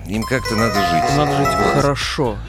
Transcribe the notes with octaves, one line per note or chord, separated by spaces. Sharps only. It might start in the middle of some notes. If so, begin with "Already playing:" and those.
C6
B4
D#5
F4
B2
C#3
E5
C#2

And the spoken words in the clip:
Им как-то надо жить. Им надо жить Вот. хорошо.